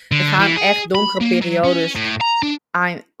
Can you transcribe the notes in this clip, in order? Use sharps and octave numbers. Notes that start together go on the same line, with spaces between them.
D3
E3
G#4
B5
A#3
F#3
C#4
A2
A#5
D4